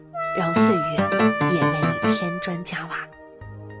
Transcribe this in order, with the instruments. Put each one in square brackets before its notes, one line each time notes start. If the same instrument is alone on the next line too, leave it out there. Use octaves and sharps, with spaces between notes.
[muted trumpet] E5
[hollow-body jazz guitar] A2 A3
[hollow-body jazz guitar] G2 G3 [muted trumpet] D5
[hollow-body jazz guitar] G3
A2 A3
D3
D3
E2 E3
A2 A3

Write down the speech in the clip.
让岁月也为你添砖加瓦。